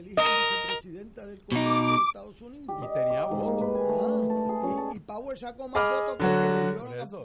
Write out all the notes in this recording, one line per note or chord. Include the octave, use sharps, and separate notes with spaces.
A#4 D#5
B2 D#4 D6
G4
D#5
D6
G#2
A#3
B4
G#5
A3
A5
G#4
C#4
A5
G#4 D#5 B5 D6 F6
D3 F#3 F#4